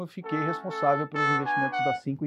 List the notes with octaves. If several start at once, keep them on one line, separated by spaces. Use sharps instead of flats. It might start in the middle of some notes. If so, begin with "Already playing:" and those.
A3 C#4 F#4 A4
A4
B3 D4 F#4 A4
G#5
F#5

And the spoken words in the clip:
eu fiquei responsável pelos investimentos das cinco